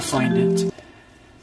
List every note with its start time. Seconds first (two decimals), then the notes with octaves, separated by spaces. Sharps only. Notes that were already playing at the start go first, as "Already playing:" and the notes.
0.17 A3
0.24 F3
0.31 G4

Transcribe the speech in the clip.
find it.